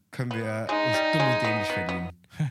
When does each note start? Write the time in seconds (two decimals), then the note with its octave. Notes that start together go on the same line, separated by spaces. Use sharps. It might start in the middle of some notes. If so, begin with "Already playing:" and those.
0.31 B3
0.69 G#3 D#4
0.94 G3
1.20 G#3
1.45 B3
1.70 B3
1.89 B3